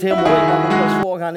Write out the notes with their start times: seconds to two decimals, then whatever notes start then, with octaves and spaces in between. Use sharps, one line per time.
0.11 E4
0.18 F#4
0.25 D#3 E4 G#4
0.48 F#4
0.70 G#3 F#4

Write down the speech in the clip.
het heel mooi. Ik mag ook wel eens voorgaan